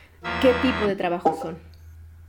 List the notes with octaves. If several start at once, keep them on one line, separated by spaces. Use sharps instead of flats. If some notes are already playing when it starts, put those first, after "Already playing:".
E2 F3 A#3 E5 E6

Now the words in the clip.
¿Qué tipo de trabajos son?